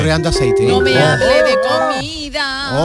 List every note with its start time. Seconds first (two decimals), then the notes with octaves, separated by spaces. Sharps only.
0.18 F4
0.36 G4
0.51 G4
0.66 F#4
0.80 F#6
0.95 G#6
1.08 A6
1.21 C5
1.39 G#6
1.52 C#6
1.65 A6
1.81 G5